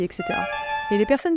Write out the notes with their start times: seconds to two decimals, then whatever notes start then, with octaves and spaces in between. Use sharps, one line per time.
0.19 F5
0.30 G#5
0.41 D5
0.52 A5
0.63 A5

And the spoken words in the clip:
etc. Et les personnes